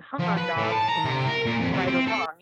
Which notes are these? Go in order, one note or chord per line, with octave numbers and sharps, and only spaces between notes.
F3
B4
A2
A5
A#5
C3
A#4
A#2
F2
C3
C4
A4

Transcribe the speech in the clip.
hung on dogs, Mm. right or wrong.